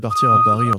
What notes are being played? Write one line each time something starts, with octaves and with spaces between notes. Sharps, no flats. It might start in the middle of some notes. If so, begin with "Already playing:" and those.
D#6